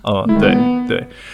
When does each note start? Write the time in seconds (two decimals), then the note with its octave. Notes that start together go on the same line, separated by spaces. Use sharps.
0.29 E4
0.36 D#3
0.43 B3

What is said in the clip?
嗯，对对